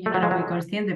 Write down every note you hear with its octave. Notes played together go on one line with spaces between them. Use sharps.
A3
F#3
G#3
F#3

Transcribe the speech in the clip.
yo no era muy consciente,